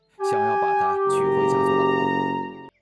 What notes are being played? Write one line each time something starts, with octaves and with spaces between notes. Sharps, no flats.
G4 G#5
F#1 C#3 A#5